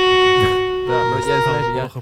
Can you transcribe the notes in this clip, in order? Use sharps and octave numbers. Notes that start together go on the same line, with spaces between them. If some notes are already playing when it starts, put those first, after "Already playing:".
Already playing: F#4
A#4
A#4